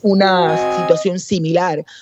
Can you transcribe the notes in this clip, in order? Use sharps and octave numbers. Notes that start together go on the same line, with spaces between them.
F#4
C4 D#5 G#5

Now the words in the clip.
Una situación similar